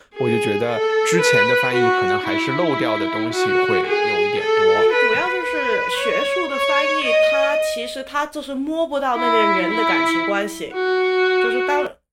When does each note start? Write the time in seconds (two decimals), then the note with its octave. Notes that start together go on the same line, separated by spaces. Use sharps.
0.15 G#4
0.68 A4
1.21 B4
1.74 F#4
2.27 E4
3.33 F#4
3.87 G#4
4.39 A4
4.92 B4
5.45 B4
5.97 C#5
6.51 C#5
7.04 D#5
9.15 E4
9.69 E4
10.74 F#4